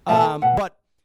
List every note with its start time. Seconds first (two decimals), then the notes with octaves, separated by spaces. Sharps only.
0.09 B2 B3 E4 A4 E5 A5
0.42 B2 F#5